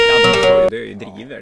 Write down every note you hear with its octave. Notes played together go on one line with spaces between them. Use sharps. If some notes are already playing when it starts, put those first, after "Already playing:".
Already playing: A#4
F#3
G3
F#3